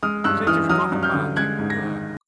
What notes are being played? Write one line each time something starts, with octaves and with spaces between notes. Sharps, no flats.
G#3 D#6 F6
G2 E6 F#6
E3 D#6 F6
F#3 D#6 F6
G2
F6 G6
D3
G#3 F#6 G#6
G#2
G#6 A#6
D#3